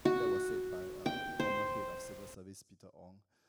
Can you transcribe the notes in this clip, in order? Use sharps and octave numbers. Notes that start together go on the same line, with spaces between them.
F#4
G5
C5